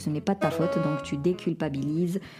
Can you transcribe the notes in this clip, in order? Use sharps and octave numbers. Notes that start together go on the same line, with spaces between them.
D#4
E3
C#4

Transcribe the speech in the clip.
ce n'est pas de ta faute, donc tu déculpabilises.